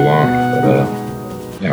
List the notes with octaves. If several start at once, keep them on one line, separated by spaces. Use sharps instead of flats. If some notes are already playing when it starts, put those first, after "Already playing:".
Already playing: B2 G#3 D#4 F#5
B2
G#3 D#4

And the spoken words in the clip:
along. But uh, yeah,